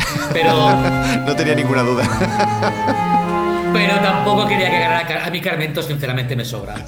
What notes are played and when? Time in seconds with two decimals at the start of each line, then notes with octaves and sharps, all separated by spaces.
0.09 D3
0.40 C3 G#5
0.71 F5
1.34 B2 D5
1.65 B4
1.97 A2 A4
2.28 A2 G#4
2.60 G#2 A4
2.91 F3 G#4
3.24 G#3 F4
3.55 F3
3.87 G#4
4.18 C3
4.50 B2 A4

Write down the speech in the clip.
Pero, no tenía ninguna duda. pero tampoco quería que ganara a mí Carmento, sinceramente me sobra.